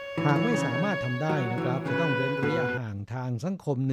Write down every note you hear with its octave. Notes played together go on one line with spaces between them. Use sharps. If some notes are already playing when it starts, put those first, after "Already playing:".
Already playing: C#5
E3
E3
C#3
F#3
E3
C#3 B4
B2 B4